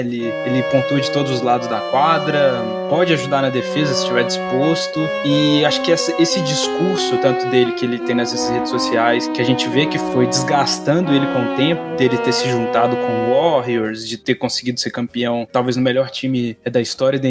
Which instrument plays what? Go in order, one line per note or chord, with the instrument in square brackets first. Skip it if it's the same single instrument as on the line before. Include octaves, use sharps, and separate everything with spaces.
[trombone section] D#3 [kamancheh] C#5
[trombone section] D#3
[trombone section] F3 [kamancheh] D5
[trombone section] F#3
[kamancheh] C#5
[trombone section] F#3 [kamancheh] C5
[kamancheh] D5
C#5
C#5
[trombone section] G#3 [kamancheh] C#5
[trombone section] A3 [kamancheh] C5
[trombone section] C4 [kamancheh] C#5
[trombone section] B3
[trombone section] C4 [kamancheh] C5
[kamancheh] G#4
F#4
F4
[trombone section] B3 [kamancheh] F4
[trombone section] B3 [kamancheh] D#4
[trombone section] C4
B3
B3
F#3
[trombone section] F3 [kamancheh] C#4
[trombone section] F#3
[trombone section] E3 [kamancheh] B3
[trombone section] B2 [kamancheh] A#3
[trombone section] B2 [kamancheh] B3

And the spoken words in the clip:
Ele, ele pontua de todos os lados da quadra, pode ajudar na defesa se estiver disposto, e acho que essa- esse discurso, tanto dele que ele tem nas redes sociais, que a gente vê que foi desgastando ele com o tempo, dele ter se juntado com o Warriors, de ter conseguido ser campeão, talvez no melhor time da história da